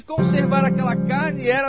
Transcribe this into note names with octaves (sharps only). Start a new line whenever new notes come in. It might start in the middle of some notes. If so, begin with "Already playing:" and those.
C#3 F3 G3